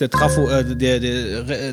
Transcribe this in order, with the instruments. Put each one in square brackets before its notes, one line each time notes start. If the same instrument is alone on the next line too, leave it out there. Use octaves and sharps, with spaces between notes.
[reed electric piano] D2 G#6 [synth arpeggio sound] C5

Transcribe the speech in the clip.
der Trafo, äh, der, der,